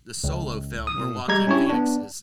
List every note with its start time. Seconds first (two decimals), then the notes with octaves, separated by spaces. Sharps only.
0.24 C#2
0.87 D#6
1.28 G3 G#3 A#5 G#6
1.47 C#4 D4 E4 G4 C#5
1.70 B3 D4